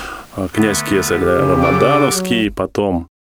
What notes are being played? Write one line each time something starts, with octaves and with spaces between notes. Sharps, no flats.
D3 A3 B3
G4
C#3
A4 F#5 D6
F#3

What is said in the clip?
Э, князь Кесарь Рамадановский, потом